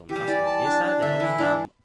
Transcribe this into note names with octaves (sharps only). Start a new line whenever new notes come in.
E3 G4
G3
E3 D5
A5
D4
D4
D3 E5
E3 E4
E3 D4